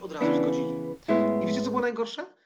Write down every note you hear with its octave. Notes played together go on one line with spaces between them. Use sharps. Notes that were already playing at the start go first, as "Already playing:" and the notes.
C#3 E3 B3 D4
A2 G#3 B3 E4